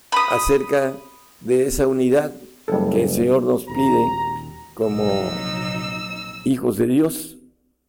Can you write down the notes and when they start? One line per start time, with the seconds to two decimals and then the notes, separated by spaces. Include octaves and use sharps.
0.12 B5 D#6
2.68 F#1 G3 A4
3.69 D#1 G#1 G4 A#5
4.87 A#1 F2 C3 F#3 D#4 E6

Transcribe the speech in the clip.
acerca de esa unidad que el Señor nos pide como hijos de Dios.